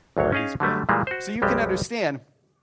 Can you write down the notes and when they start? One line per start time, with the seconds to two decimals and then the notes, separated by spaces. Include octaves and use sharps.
0.17 G#1 D2 F#3 C#5
0.32 C#4 D#4 G#4 D#5 F5
0.60 D3 F#3 G3 A3
0.89 A#2 E3 G3 G#3 A#3
1.07 F#4 C5
1.42 B1 F2 G3 G#3 G4 G5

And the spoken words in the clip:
where he's been. So you can understand